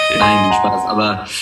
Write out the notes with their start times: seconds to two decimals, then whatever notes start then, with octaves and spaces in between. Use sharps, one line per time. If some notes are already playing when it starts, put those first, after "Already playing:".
Already playing: D#5
0.21 G#5 C6
0.50 F#5 A#5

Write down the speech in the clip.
Nein, Spaß. Aber